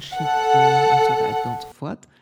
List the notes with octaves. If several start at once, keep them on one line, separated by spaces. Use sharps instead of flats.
A4 F#5